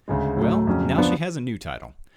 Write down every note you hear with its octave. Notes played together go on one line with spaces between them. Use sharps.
D2 C#3 G#3
A2 F#3 A3
F2 C#3 F#3 C#4
F3 B3 D4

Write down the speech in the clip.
Well, now she has a new title.